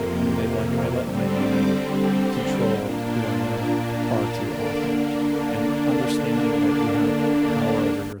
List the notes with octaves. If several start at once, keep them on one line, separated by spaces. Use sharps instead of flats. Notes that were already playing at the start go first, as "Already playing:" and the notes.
Already playing: F2 C3 A#3
G6
D3 G3 C4
D6
C6
A#2 A#3 D4
C6
A#5
F5
D3 A#3 D4 D5
D3 A#3 D4
D5
F5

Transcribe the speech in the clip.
included, like I let my mind control who I am far too often. And understanding that you have power over your